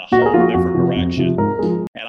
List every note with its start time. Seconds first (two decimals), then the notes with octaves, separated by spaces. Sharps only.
0.12 A#2 F#4
0.22 A#4
0.26 G#4
0.34 F3 F4
0.37 A#3 F#4
0.54 F2 F#4
0.75 C3 F3
0.96 F2
1.17 C3 F3
1.38 G#2 A#4
1.59 F3 G#3